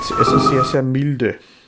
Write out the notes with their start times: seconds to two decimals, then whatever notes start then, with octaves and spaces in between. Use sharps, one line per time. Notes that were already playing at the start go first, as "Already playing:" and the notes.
Already playing: C#6
0.12 E6
0.19 D#6
0.27 C3 D#3 G#3 D6
0.40 D6
0.46 D#6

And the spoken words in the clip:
also sehr, sehr milde.